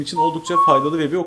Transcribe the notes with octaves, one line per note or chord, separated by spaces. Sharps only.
A#5
C6
C#6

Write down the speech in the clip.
için oldukça faydalı ve bir o